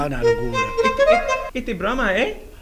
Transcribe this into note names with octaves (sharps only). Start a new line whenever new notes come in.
A#4
C5
A#4
C5
C#5
D#5
F5
C5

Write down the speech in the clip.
No, una locura. Este, este, este programa, ¿eh?